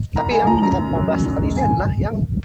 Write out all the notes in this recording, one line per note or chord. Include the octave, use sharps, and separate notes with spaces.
C2 A#5
G#3 G#5
F3 A#5
F#2 A#5
F#2
F#3
F#2
F#2
G#3
G#5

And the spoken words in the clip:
Tapi yang kita mau bahas kali ini adalah yang